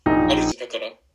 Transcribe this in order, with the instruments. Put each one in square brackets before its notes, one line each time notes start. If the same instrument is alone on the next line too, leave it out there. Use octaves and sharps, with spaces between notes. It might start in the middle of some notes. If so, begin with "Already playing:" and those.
[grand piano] A#1 A#2 D#4